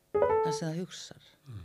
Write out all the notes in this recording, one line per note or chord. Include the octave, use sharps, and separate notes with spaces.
G#4
B4
A4